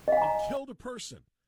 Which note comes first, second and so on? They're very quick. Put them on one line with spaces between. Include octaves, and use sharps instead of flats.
D#5 F5 G#5 A#5